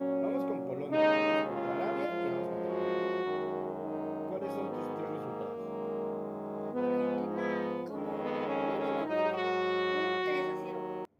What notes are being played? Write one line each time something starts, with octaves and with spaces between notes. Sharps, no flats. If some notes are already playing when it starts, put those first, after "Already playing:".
Already playing: A#2 F#3 C#4
D#2 C#3 G#3 D#4
F4
F#2 F3 G#3
F#4
F#2 D#3 G#3
D#4
G#2 D#3 F#3 C#4
B3
A#3
F#2 D#3 G#3
G#2 F3 G#3 B3
B3
F2 D#3 G#3
B3
C#4
C#4
G#2 F#3 D#4
F#4
D#2 D#3 F#3